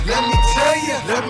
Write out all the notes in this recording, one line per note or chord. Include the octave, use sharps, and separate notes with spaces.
A#5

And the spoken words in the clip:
let me tell you, let